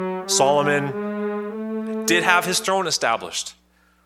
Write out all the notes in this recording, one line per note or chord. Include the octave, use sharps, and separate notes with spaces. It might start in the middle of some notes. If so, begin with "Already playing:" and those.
Already playing: F#3
G3
G3
G#3
A3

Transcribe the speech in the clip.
Solomon did have his throne established.